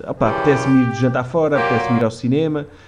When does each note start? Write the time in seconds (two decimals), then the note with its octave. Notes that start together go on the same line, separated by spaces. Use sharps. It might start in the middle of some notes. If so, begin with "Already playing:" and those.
0.20 F#2 C#3 E3 G3 G4
1.53 A#2 F#3 A#3 G4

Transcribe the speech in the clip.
Opá, apetece-me ir jantar fora, apetece-me ir ao cinema.